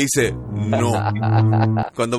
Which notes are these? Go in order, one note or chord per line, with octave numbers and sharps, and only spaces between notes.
B1
G#2
A2